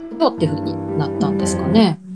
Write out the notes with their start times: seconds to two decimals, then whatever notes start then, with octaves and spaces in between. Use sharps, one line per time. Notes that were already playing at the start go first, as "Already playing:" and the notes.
Already playing: E4
0.12 A#3
0.38 G2
0.63 E3
0.88 G3
1.14 E3
1.39 F2
1.65 C3